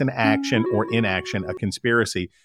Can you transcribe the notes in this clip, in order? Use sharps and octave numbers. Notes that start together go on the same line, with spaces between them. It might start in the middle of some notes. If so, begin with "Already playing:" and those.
C#4
E4
F#4
E4
F#4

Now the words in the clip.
an action or inaction a conspiracy.